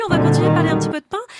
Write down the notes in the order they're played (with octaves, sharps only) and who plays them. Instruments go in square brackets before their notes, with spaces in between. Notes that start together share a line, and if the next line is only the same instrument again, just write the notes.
[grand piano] A#2 G3 C4 D#4 F#4 [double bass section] D3
[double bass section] D#3
[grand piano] D3 G3 D4 F#4